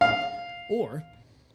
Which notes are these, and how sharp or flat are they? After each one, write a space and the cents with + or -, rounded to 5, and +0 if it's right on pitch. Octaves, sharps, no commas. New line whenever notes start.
F5 +0